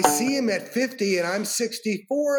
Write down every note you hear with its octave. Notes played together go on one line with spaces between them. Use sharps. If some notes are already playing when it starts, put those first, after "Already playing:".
D3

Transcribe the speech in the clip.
see them at 50 and I'm 64,